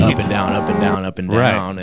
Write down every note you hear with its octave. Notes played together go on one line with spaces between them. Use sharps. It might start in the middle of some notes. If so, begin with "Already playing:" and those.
D#2
D#3
D#2
G#3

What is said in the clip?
Up and down, up and down, up and down, Right.